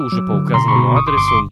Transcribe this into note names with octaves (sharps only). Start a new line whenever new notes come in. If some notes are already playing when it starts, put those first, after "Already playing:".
Already playing: D6 E6
F#3
D3
B2 A#5 C6
B5 C#6
B2
G1 C#6 D#6
C6 D6
G1 C6 D6
C6 D6